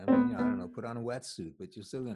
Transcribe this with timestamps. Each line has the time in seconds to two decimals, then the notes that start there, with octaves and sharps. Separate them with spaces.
0.08 C4
0.12 B3
0.39 B3